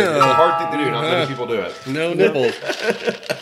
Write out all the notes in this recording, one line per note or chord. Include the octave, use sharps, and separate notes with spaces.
E5 G#5 A#5 D6 E6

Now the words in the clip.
It's a hard thing to do. Not many people do it. No nibbles.